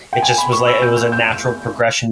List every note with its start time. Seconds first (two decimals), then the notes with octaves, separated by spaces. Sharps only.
0.13 G5
0.22 G#5
0.38 B5
0.53 C#6
0.67 E6
0.82 G6
0.97 G6
1.12 G6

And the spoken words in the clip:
It just was like it was a natural progression